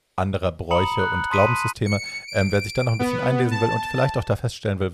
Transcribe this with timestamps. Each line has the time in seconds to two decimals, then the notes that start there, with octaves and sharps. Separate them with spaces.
0.71 A#5 B5 D#6 C#7 F#7
0.99 F#6
1.30 A5 C6 D#6 B6 D#7
1.86 C#7
2.28 D7
2.99 B3
3.51 A5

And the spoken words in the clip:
anderer Bräuche und Glaubenssysteme. Ähm, wer sich da noch ein bisschen einlesen will und vielleicht auch da feststellen will,